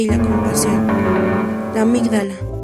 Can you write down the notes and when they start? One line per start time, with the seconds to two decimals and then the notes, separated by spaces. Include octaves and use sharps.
0.09 A#2
0.19 A2
0.30 G#2
0.41 A2
0.51 D3
0.62 G#2
0.72 A2
0.89 G2
1.05 F#2
1.16 G2
1.26 A2
1.96 A#2
2.01 A2